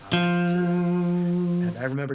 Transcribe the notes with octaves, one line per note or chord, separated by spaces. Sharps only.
F3